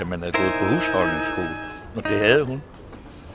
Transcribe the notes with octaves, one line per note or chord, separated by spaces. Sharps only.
D#4 E4 A#4 C5 G#5 E6
D#4